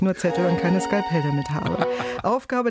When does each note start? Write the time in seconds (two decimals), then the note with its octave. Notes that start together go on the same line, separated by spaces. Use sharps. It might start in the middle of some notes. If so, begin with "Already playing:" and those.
0.25 A#3 C#4 G#4 F#5 A#5
1.68 B3 F#4